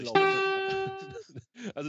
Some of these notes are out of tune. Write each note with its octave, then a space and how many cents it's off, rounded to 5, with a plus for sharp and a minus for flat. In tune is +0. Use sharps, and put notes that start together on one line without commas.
G4 -25